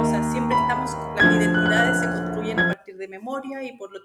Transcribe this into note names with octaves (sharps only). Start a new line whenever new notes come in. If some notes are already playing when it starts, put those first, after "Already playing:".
Already playing: D#2 D#3 A#5
B5
D2 D3 F3 G#6
F#6
F#6
F#6
F3 G#6